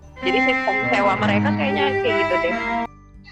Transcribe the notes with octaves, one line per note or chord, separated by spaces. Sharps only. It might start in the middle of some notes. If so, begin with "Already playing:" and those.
C4
B2
G#2
G4
E4
A#3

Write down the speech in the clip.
Jadi sistem sewa mereka kayaknya kayak gitu deh.